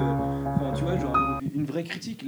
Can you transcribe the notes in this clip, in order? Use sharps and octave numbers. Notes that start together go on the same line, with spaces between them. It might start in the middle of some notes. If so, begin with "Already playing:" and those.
Already playing: C#2 C#3
C#2
C#3
C#2
C#3
D#6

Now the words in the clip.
euh, enfin tu vois, genre une, une vraie critique.